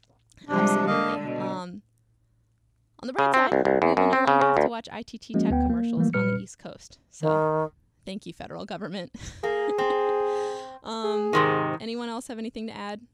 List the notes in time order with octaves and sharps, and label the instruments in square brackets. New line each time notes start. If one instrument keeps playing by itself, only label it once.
[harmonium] C3 D4 [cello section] F3 G3 G#3
[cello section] D3 [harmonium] A#3 D#5 F5
[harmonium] B2
[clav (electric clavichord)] C#3
C4
C2
C2
E2
F#2
C4
C#3
C#3
D2
[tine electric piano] F3 G#3 A#3 C#4 F#4 D#5
D2 B3 G5
A#3
E3 F3 G3 A3 A#3
A#2 G3 B4 F6 C#7
[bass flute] D#3
[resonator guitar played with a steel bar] A#3 [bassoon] G#4
[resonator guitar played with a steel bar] C4
[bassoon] G#4
[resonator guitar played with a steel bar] G#2 C3 D#3